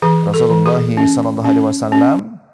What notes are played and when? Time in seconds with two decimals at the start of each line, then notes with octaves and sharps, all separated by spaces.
0.02 E3 G#4
0.34 A4
0.50 E3
0.66 G#4
0.97 C#4
1.45 C#4
1.92 C#4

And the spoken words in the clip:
Rasulullah sallallahu alaihi wasallam